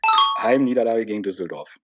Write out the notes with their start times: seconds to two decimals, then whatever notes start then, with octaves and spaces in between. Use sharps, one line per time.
0.04 A5
0.08 E6
0.13 D#6
0.18 C#6